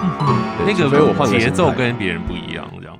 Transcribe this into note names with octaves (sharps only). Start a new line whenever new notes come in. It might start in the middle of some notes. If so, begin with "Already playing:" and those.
Already playing: C#2 C#3 F#3 C#6 D6
B5
A2 F#3 C#6
F#2 C#3 E3 G3 D6
A2 F#3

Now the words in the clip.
嗯哼，对，那个、除非我换个节奏跟别人不一样，这样。